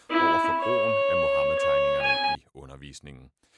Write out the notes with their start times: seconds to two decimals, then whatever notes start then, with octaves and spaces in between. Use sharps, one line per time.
0.10 E4
0.60 C#5
1.59 C#5
2.02 G#5